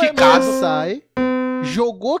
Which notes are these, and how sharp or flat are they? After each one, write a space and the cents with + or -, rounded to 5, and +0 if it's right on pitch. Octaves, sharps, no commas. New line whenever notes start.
C4 +10
C4 -45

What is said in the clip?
quicado. MSI, jogou